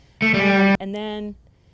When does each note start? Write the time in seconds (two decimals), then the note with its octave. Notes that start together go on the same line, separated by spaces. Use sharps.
0.22 A3
0.34 G3